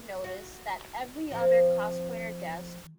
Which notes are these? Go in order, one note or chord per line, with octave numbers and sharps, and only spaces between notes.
F#4
F3 C4